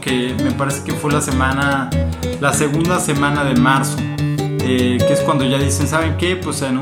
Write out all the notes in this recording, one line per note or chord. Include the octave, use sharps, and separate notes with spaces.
C#3 C#4
F#2
D4
C#3
F#2 E4
E3 D4
F#2 B3
E2 D4
E2
C#4
E2
E2 C#4
E2
B3
E2
D3 A3
D2
A3
D2
D2 D4
D3
D3
G2
D3
D3
D3 G4
G2 A4
G2 B4
E3 C#5
C#3
C#3
F#2
C#3
F#2
F#2
D3